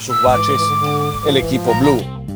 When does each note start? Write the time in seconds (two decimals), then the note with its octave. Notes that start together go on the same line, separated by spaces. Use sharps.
0.10 E6
0.32 E3 D6
0.44 E3
0.55 E3
0.66 D3
0.77 D3
1.23 F3
1.36 E3
1.49 F3
1.68 A#5
1.83 A#5